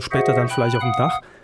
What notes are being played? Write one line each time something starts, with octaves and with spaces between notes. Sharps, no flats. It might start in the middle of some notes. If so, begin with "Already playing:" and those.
F#4 G#4 C5 D#5 E5 F#5
G5 B5 F#6
F5 F#5 D#6